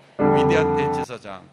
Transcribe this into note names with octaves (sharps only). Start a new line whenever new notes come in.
F2 D3 G3 D4